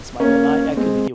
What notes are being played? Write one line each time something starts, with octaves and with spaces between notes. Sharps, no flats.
A#3 C#4
G#3 C4